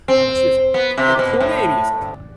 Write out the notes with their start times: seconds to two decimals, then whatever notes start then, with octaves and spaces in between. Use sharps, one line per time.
0.08 C4
0.74 B3
0.98 C3
1.19 B2
1.40 A2